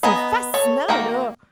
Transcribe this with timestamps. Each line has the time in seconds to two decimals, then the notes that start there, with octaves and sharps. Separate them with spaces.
0.03 B3 D#5 G#5 A#5
0.54 A4 C#5
0.88 D#3 A#3 F#4 G5 A#5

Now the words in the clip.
C'est fascinant, là.